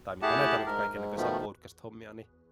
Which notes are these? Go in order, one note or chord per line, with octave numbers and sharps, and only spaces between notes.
A3 E4 G4 G#4 F#5 A5
G#2 A#4
G#2
B2 D#3 F3 A3